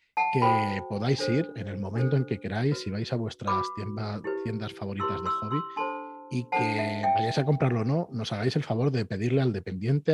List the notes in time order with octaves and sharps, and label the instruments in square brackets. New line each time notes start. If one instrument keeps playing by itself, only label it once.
[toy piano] F#5 A5
F#4 A4 C5 G5 B5
D4 A4 C5
D4 A4 C5
F#4 B4
F#4 B4 B5 D6
E4 G4 B4
E4 G4 B4 C6 E6
C6 E6
C6 E6
D4 A4 C5 A5 C6
D4 A4 C5 F#5 A5
E5
E5 G5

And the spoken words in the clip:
que podáis ir en el momento en que queráis, si vais a vuestras tiendas favoritas de hobby y que vayáis a comprarlo o no, nos hagáis el favor de pedirle al dependiente,